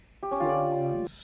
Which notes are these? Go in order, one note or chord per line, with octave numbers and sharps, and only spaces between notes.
G4
C#4
F4
D5